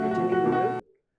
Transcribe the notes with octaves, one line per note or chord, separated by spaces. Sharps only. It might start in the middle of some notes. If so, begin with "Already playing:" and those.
Already playing: F#3 A3 F#4
F#4
B2
F#4
B2
F#4